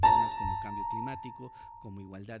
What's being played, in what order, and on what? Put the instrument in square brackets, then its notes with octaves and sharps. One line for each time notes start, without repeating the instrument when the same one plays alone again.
[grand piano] A5 A#5